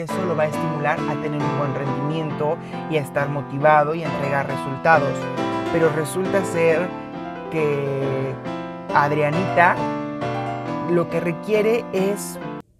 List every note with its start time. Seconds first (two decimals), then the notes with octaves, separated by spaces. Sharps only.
0.09 A2 E3 A3 D4 B5
0.53 E3 B3 D4
0.97 D3 A3 E4
1.40 C3 E3 A3 E4 A5
1.85 E3 G3 B3 D4
2.29 C3 F3 A3
2.72 C3 F3 B3 G5
3.16 C3 F3 B3 F5
3.60 F3 A3 E4
4.05 A2 F3 B3 E4 E5
4.13 D5
4.23 E5
4.49 E3 B3 E4
4.92 C3 F3 C4 D5
5.07 C5
5.22 B4
5.37 A2 G3 C4 E4
5.52 E4
5.66 F4
5.81 C3 G3 D4 F4
6.25 A2 G3 C4 E4 G4
6.39 A4
6.54 B4
6.69 D3 A3 C4 E4 E5
6.91 A5
7.12 F3 C4 E4 G5
7.24 F5
7.35 B4
7.45 G4
7.57 A2 E3 A3 E4 A4
7.72 B4
7.86 C5
8.01 B2 A3 C4 E4 D5
8.45 F3 C4 E4
8.89 A2 G3 D4
9.32 B2 B3 D4 E5
9.48 F5
9.63 A5
9.76 D3 A3 D4 A5
10.21 B2 A3 D4 F5
10.34 G5
10.46 F5
10.66 E3 B3 D4
11.10 F3 B3 D4
11.54 F3 B3 D4
11.97 F3 C4 E4
12.35 C5
12.41 D3 F3 A3 B4